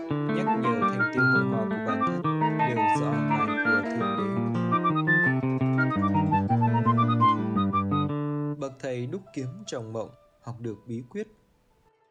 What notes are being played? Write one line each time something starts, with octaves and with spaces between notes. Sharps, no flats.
D3
A3
A#3 A5
A#3 C6
G3 D6
D#4 F6
C3 F6
G3
A3
A3
C4 D#6
D6
F3
D#3 D6
A3 A#5
D#4 A5
D#4 A5
D3
A3
D4 A#5
D6
D4 D#6
G6
A#3 F6
A#3
G3 D#6
G3
A#2
F3
D#4 D6
D6
D#3
D#6
F3 A6
C3
C3
C3
D#4 F6
D#6
G2
D6
D#3 A#5
G2 A5
A#2 G5
A5
A3
A#5
A#2 C6
D6
D4
D#6
A2 C6
G3
G2 D#6
G2 D6
D3 D#6
D3